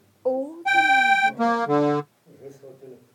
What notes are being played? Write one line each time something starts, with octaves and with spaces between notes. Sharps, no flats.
G5
A#3
D3